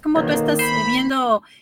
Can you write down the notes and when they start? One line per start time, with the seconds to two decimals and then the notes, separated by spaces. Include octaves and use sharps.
0.16 B1 D#3 A#3
0.59 C5 B5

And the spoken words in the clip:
¿Cómo tú estás viendo